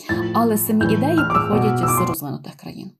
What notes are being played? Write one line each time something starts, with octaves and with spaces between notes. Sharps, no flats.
A2 F3 A6
A2 E3 G6
F6
D6
E6
B2
E6
D6
C6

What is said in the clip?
Але самі ідеї приходять з розвинутих країн.